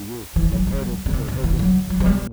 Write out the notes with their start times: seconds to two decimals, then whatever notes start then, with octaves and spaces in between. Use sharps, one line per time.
0.36 E3
0.52 F#3
0.67 G3
0.82 F#3
1.06 D3
1.13 C3
1.28 D3
1.44 E3
1.59 F#3
1.90 F#3
2.00 F#3
2.06 G3